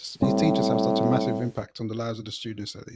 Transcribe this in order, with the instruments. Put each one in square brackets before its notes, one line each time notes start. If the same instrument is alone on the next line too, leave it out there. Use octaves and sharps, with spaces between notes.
[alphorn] A2 [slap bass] G3 C4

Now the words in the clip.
These teachers have such a massive impact on the lives of the students that they